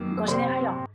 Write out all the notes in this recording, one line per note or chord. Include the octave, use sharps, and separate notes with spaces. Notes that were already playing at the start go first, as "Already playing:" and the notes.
Already playing: F#2 D#3 F#3 A#3 B3
C3 C5